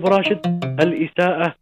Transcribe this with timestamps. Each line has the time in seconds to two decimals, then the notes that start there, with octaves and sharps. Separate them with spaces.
0.06 A#3
0.25 D#4
0.44 F3
0.62 C3
0.81 D#4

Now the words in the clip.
براشد الإساءة